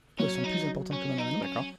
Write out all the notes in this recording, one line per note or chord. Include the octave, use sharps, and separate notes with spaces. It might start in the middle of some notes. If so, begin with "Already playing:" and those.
F#3 C#4
D#4
C#4
D#4
C#4